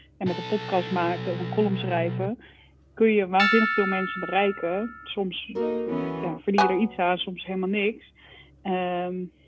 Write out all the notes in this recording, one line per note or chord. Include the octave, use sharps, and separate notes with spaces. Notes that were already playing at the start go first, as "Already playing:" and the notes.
B1 A4
E6 F6 A6 C#7
A#3 D#4 F#4 A4 A#4
E3 B3 C#4
F#3 B3 G#5